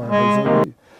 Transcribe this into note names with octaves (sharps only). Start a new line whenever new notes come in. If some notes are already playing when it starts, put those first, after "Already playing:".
Already playing: C#3 G3
G#3
C3 D#3 G#3 A#3